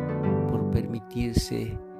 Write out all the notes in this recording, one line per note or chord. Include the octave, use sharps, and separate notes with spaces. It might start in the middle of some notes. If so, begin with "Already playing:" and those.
Already playing: F2 D3 B3 B4
A3 A4
G2 E3 G3 G4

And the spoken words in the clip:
por permitirse